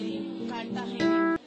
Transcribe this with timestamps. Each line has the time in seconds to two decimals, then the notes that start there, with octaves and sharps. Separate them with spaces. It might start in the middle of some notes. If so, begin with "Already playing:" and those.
Already playing: G3 A#3 E4
0.09 C#4
0.40 A#3
0.70 G3
1.00 G3 E4